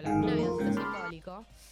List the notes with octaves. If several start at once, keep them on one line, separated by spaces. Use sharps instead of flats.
G1 G#2 D#3 G#4 F5
F2 D#3 A3 A#3
F4 A#4
G#2 C#3 A#3 G5
A5 B5 C6 D6 F6
A4 F6 C#7